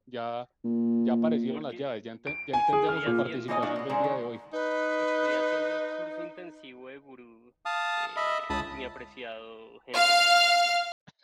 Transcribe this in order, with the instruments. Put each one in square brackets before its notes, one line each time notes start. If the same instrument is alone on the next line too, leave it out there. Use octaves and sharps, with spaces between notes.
[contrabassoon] A#2
[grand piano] D7
G#5
G#4
F6
A#2
[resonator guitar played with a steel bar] E3 A#3 D#4 C#5 D#5 G#5
F#3 A3 D4 E4 F5
B2 B3
D3 G#3 D4 G#4 C5 A#5
D#3
[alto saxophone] D#4 [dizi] B4
[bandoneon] F5 A5 D#6
D#5 E5 B5
[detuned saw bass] C#2 [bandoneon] A5 B5 D#6
[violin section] F5 F6